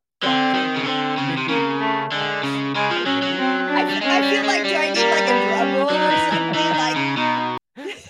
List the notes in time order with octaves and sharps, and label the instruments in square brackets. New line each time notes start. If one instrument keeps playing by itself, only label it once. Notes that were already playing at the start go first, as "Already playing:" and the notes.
[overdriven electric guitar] D3 [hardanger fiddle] C4
[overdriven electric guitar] D#3
C#3
[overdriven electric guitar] D3 [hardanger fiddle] C4
[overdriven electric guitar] C#3
C3
[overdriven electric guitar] C#3 [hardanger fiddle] A#3
[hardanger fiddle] A3
[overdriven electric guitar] D3 [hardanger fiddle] G#3
[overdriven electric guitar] C#3
[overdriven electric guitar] C#3 [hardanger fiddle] G#3
[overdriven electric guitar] F3
[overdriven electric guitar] F#3 [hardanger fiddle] C#4
[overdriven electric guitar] F#3
[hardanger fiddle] C4
D4
[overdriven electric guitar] G3
[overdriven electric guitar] G#3 [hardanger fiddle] C#4
[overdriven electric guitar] G3
G#3
G3
[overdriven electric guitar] G3 [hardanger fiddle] A#3
[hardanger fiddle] B3
C#4
[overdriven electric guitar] F#3 [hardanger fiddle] D#4
[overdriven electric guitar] E3
E3
[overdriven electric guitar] E3 [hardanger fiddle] D#4
[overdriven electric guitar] D#3
C#3
[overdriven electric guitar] B2 [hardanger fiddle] D#4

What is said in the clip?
Dr. Mindy Pelz. Hey, Mindy. I, f- I feel like, do I need like a drum roll or something? like,